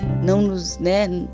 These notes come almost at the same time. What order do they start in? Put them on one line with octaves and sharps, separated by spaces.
C3 C#4 D4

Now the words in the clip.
não nos, né,